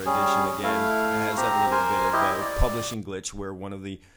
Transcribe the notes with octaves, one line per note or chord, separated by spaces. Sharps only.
G3 C#4 G#4
A3 E4 F5
C4 G4 A#5
A#4 C5 G#5
E4 G4 D#5
D5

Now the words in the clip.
Edition. Again, it has that little bit of a publishing glitch where one of the